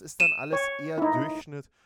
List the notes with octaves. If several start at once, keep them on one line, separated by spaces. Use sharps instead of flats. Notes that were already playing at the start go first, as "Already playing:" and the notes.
D#7 E7
C#5
D#4 E4